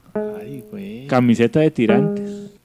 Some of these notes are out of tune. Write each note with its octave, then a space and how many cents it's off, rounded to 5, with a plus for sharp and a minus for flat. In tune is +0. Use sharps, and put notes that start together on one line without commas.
G#3 +35
G#3 -35